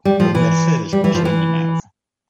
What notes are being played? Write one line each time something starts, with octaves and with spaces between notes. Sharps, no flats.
G3
F3
E3
G3
E3
F3
E3